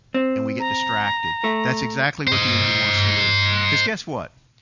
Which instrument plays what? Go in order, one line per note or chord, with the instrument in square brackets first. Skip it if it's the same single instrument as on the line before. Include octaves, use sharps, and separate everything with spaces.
[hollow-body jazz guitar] C4
[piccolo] A#5
[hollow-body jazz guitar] A3
[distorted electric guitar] C5 D#5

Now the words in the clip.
and we get distracted. That's exactly what the enemy wants to do. Because guess what?